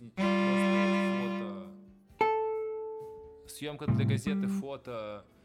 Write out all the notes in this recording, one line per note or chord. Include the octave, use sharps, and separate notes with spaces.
G3 F4
A4
A2 C3 G3
G3